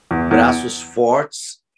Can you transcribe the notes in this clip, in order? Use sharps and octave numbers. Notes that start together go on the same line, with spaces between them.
E2
E2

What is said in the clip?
braços fortes,